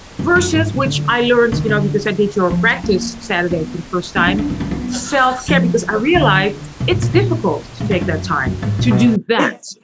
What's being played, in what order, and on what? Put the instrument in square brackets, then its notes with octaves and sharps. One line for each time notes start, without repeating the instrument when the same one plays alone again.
[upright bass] F#2
F#2
G#2
B2
D3
D#3
D3
F3
A#3
B3
A#3
D4
D4
B3
B3
B3
F3
D3
B2
G#2
A#2
A#2
G#2
F2
F#2
F#2
G#2
A#2
B2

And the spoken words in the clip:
versus which I learned, you know, because I did your practice Saturday for the first time, self care, because I realized it's difficult to take that time to do that.